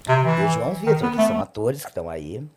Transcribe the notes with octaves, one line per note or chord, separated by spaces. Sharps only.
C3
E3
D#3
B3
A3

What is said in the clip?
e o João Vitor, que são atores que estão aí,